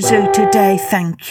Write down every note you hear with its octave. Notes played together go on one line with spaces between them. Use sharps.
G4 B4 E5 F5 G5 G#5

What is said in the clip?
zoo today, thank